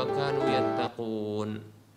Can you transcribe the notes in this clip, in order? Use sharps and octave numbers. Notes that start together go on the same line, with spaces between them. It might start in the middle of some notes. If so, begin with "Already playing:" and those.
Already playing: A2 G3 A4
G4
A4
E4
A2 G3 G4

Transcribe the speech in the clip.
wa kanu yattaqun.